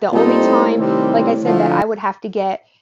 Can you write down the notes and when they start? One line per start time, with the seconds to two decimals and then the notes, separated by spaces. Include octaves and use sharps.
0.12 A#2 G3 C4 D#4 A4 C5
0.45 A2
0.78 C3 D#3 G3 C4
1.43 D3 F3 A3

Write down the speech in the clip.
The only time, like I said, that I would have to get